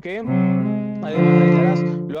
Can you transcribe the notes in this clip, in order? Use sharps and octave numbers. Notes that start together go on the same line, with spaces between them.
C3 F#3
G#3
D3 F3